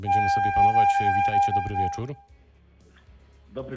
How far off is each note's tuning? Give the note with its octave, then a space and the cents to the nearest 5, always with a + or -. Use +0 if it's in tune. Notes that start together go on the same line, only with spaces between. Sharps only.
G5 +25